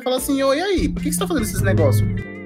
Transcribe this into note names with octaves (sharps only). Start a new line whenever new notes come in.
F3
F#2
G#2 B2
D3 F#3